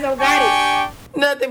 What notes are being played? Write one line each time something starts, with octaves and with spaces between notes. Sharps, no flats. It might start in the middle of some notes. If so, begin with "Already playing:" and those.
D4 G4 G5 G#5 C#6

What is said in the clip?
Don't got it. Nothing